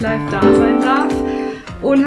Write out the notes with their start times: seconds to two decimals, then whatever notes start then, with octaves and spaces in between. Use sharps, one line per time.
0.06 D3
0.42 A3 B3 C4 D4 G4 A4